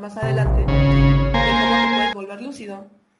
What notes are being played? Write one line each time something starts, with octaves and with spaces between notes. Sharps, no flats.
C3
A#1
G#1 C#3
A#3 A#4 C5 G#5
G#5